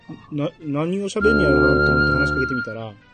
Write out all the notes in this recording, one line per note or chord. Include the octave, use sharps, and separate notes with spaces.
D2 F6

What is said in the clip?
な、何を喋んねやろなと思って話しかけてみたら、